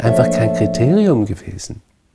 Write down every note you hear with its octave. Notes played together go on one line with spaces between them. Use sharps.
F3 A3 A#3 D4 C#5 E5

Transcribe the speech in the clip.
einfach kein Kriterium gewesen.